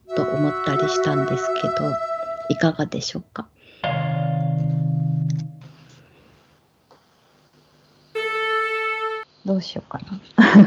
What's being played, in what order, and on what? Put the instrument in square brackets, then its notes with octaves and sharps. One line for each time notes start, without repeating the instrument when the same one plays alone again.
[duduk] F#4 [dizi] E5
[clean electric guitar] C3 D#3 C#5 D5 F5 C6
[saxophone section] A4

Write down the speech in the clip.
と思ったりしたんですけどいかがでしょうか？ーどうしようかな。